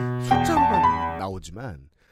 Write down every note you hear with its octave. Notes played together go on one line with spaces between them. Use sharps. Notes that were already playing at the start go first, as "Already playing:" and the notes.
Already playing: B2
E2 G5
A5
E2 A5
B5